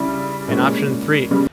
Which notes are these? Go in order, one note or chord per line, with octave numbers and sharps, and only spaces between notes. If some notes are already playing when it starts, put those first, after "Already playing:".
Already playing: C#3 G3 E4
A#2 G#3 C#4
C#3 G3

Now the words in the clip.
And option 3,